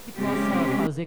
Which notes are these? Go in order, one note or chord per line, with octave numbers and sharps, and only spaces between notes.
C3 G#3 C#4 G4